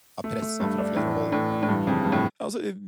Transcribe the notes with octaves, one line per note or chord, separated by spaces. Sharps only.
A3
A3
G2 A3
D4
A2 E3
D4
A2 E3
D4
A2
G2 E3
F2 C#3
G2 C#3
A2